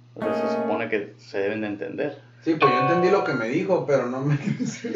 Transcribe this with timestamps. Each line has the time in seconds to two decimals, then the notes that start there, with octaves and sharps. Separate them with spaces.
0.22 A3 A#3 C#4 G#4 D#5
2.62 B4 C5 D5 F#5 C#6
3.26 F6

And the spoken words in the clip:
O sea, se supone que se deben de entender. Sí, pues yo entendí lo que me dijo, pero no me.